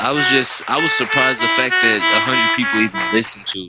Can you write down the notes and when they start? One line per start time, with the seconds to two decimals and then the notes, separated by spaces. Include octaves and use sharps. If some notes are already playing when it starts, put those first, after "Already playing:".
0.17 F#4
0.79 A4
1.10 A4
1.40 E4
1.71 F#4
2.01 E4
2.32 E4
2.63 C#4
2.95 E4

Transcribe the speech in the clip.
I was just I was surprised the fact that a hundred people even listened to